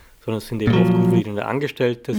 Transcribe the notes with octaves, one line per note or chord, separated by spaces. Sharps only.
A#2 F3 F#3 G#3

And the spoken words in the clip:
sondern es sind eben oft gut verdienende Angestellte, mhm.